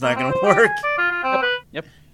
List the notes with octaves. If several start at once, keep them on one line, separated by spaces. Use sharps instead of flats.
A#3
C4
C5
G4
G#5
D5
F4
F4
C4
B4